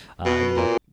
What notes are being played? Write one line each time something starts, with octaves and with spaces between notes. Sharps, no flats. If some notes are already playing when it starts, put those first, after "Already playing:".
B2
A#2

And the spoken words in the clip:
uh, you know,